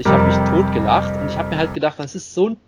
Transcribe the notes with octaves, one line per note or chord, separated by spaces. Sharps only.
F2 C3 G3 G4 A#4